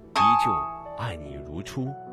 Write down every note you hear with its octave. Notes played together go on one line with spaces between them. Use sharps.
G#5 A5 C#6 D#6